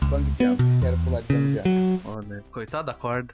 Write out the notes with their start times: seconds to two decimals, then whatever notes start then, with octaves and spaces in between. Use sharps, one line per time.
0.02 C#2
0.40 B3
0.59 B2
0.82 E2
1.30 C#3
1.65 F#3